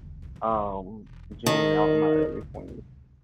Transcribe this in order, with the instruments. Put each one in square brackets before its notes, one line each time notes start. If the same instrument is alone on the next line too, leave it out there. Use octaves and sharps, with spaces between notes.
[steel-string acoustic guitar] D#3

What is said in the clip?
um, jamming out in my early twenties.